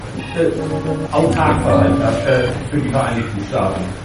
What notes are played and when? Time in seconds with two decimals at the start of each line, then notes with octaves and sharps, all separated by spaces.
0.19 G#5 A#5
0.58 D#3 C#4
1.28 F#2 B3
1.70 C#4 D5
2.27 A#4 G5 G6